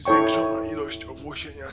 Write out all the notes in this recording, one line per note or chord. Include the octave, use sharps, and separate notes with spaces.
E4 A4 C#5 G5 C#6